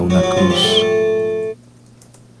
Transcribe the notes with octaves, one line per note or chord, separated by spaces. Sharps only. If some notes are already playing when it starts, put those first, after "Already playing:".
Already playing: A#1 G#2
F#3 F#4
F#3 F#4
F3 F4
G3 G4
A3 A4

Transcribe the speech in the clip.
una cruz.